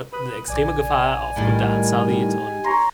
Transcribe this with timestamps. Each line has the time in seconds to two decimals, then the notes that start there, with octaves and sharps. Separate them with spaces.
0.13 B4 B5 D#6 F#6
0.48 A#1 D5 G#5 D6
1.36 A2 D#3 G3
2.09 D#4 G4 D#5
2.64 C#5 A#5 C6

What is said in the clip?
eine extreme Gefahr aufgrund der Unsullied und